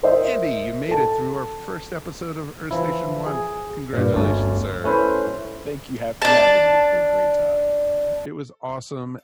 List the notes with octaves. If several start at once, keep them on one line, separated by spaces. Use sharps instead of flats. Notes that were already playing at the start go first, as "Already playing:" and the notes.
A#4 C5 D#5 E5
A4 A5
E3 F3 E4
G#4
G2 A#2
G1 D2 C#4 A5
A3 C#4 E4 B4 C5
D4 A5